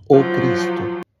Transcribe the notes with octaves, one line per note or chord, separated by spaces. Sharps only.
F3 F#3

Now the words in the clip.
oh Cristo,